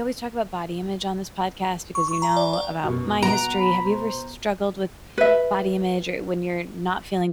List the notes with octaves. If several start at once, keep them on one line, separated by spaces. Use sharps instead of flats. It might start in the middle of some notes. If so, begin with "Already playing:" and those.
C#6
C#6
A#5
D5
D5
F#2 B2
B2 F#5 A#5 D7
B5
C5
B4 E5